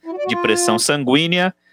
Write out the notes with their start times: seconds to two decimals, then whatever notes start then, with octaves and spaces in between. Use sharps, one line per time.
0.06 E4
0.12 F#4
0.18 D5
0.24 F#4
0.30 F4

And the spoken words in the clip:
de pressão sanguínea